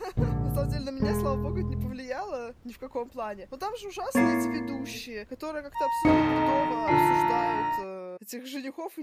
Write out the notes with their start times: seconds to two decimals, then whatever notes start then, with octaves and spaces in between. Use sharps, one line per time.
0.17 A#1 G#2 D3 A#3
1.00 E1 G#3
4.15 A2 A#3 B3 C#5 A6 C7
5.74 A#5
6.05 B1 F2 D#4 D#5 C#7
6.88 A#1 D3 F4 A5 C7